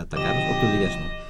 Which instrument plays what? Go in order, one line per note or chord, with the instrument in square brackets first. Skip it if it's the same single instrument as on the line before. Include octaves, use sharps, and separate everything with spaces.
[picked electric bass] B2 D3 F3 [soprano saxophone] G4 [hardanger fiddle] D#5 [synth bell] D6 E7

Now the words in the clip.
atacarlos, o tú dirías, no,